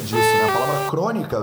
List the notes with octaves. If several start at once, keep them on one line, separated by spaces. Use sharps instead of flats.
A4
G4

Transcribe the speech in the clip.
disso? Né? A palavra crônica